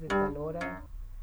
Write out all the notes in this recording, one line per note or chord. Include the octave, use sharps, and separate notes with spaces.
G2 G3
F#2